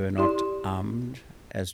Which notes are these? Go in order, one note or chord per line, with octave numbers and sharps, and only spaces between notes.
E4 G4 D5 C6